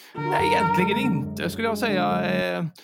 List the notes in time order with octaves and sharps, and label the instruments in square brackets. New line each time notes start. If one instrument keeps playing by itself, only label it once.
[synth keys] D3 [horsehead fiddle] A#4
[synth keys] F#2
F#2
G#3
D3
F#2
F#2
G#3
D3
F#2